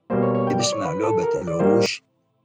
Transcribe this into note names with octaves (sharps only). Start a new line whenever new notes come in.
B2 G3 A#3 C5
C#5
C#5
G5
D5
C#5
B4
A4
A#4
D5
D#3 G3 A#3 C5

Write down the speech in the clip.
بيسمع لعبة العروش